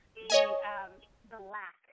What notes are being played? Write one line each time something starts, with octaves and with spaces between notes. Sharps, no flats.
C#5 D#5 G#5